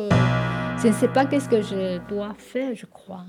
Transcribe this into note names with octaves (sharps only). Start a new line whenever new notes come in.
B1 F3